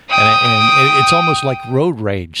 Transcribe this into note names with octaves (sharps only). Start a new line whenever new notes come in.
G5 D#6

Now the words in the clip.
and and it's almost like road rage.